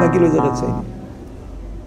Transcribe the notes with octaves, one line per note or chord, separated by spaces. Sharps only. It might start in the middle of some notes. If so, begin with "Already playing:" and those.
Already playing: B2 C4
B2